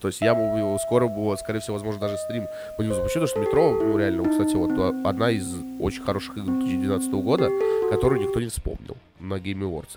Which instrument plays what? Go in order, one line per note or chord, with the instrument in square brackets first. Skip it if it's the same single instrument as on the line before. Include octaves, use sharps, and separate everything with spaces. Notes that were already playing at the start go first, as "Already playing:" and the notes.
[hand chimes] E5
D#5
C5
A4
G4
A4
E4
D#4
C4
C4
C4
G4
A4
F#4
G4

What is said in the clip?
То есть я его скоро, скорее всего, возможно, даже стрим по нему запущу, потому что метро, ну реально, кстати, вот а- одна из очень хороших игр 2012 года, которую никто не вспомнил на Game Awards.